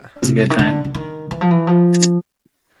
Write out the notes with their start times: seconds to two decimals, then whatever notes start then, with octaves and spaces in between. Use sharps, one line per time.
0.23 C3
0.50 D#3
0.59 D3
0.85 D3
0.95 D#3
1.31 E3
1.41 F3
1.51 E3
1.67 F3